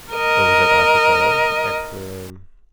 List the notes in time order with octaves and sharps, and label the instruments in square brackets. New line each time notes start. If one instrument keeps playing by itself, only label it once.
[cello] A#4 D#5